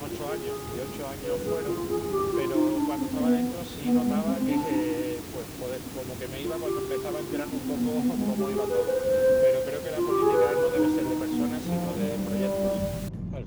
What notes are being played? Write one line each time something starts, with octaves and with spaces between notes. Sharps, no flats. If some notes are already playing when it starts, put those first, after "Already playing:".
F4
G#4
G#4
B4
G#4
F4
G#4
G4
F4
D#4
D4
C4
B3
B3
G#3
C4
D4
D#4
F4
G4
G4
F4
D4
C4
B3
B3
G#3
G4
G#4
B4
C5
C5
F4
G4
G#4
B4
B4
D#4
D#4
B3
F3
G3
G3